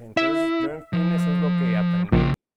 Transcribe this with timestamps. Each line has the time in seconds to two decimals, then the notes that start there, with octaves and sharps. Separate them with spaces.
0.17 E4 E5
0.93 F3
2.12 A#1 C#3 G5